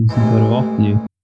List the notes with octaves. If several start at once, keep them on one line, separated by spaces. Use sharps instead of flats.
A1 G#2 E3